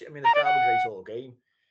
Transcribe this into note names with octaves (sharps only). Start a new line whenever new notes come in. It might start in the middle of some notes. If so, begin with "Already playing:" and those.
A#5
D5
F#5